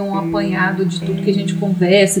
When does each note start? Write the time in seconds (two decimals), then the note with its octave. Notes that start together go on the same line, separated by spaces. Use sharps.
0.14 E3
1.02 E3 G3